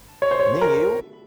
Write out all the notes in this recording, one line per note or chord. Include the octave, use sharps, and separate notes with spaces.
C#5
C5
C#5
A#4